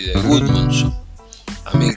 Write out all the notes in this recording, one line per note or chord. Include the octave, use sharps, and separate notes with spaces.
G2
A2
B2
C#3
B2 D3
C#3 E3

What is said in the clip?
de Goodmundson. A mí el